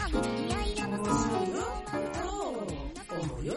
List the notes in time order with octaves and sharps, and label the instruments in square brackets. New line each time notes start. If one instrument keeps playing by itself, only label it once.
[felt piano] A#2 G#3 A#3 C4 G#4
C2 E7
A1 D3 A3 A#3 B5 D#6
F#4
D2 D5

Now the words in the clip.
い、面白いよ。と思うよ。